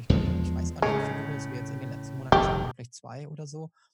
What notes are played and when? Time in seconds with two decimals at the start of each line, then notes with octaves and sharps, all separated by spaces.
0.10 E2 F3 G#3
0.82 A2 C#3 G#3
2.32 F1 G#2 D#3 G4